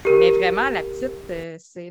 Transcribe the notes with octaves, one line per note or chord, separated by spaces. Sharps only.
G4 A#4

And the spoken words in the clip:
Mais vraiment, la petite, euh, c'est.